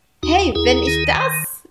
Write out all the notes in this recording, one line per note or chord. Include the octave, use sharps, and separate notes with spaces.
D#2 D#4 F#4
D#2 E4 G#4
D#3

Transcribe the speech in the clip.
hey, wenn ich das